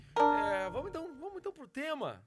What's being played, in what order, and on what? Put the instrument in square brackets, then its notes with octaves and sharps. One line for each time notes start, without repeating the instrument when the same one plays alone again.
[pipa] D4 A#4